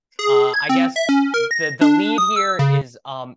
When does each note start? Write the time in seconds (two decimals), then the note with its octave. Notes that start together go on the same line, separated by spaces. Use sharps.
0.19 G#4
0.54 G#6
0.69 C4
0.96 E5
1.09 C#4
1.34 A#4
1.51 A#6
1.81 D4
2.18 D#6
2.36 E6
2.59 C#3